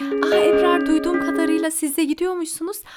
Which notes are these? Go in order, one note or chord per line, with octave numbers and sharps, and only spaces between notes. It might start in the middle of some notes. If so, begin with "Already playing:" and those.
Already playing: C#4
G#4
G#4 D#5
C#4
C#4
C#4
C#4
G#4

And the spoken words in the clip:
Aa Ebrar duyduğum kadarıyla siz de gidiyormuşsunuz.